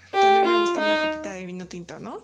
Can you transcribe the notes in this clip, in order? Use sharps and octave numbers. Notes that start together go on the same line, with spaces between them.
G4
F4
D#4